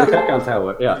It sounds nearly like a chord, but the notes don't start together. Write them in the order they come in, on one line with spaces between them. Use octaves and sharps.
A4 C5 A5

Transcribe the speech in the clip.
voor de gek aan het houden? Ja.